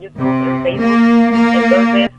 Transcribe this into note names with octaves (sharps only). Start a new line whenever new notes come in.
C3
A#3
A#3